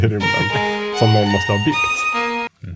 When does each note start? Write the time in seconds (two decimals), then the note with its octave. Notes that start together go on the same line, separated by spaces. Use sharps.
0.20 A#4
0.52 G#3
0.94 F#5
1.28 A#5
1.72 D#6
2.14 A#3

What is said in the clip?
i rymden som någon måste ha byggt.